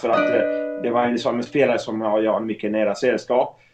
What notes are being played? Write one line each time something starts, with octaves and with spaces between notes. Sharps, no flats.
D4 B4 D#5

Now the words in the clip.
för att det, det var liksom en spelare som har jag mycket nära sällskap.